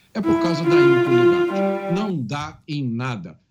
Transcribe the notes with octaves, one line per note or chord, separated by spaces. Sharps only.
E4
F4
F4
G3